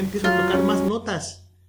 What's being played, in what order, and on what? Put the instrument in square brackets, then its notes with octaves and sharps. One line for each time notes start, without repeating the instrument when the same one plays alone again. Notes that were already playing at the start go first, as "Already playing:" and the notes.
[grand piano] F#3 [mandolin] F4
[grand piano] C#4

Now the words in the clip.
empiezo a tocar más notas,